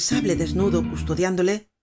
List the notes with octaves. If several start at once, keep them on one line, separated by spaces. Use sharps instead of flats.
D3 D4
D#2
D#2 A#3
D#2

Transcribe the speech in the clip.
sable desnudo custodiándole